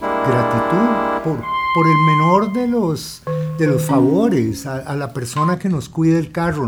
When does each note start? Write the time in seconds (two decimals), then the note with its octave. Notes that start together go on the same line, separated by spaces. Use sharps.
0.01 G3 G#3 A#3 D4 E4
1.42 C6
3.27 D#3
3.66 D#3
3.89 C#4
5.37 C6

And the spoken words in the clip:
gratitud por, por el menor de los, de los favores a, la persona que nos cuida el carro?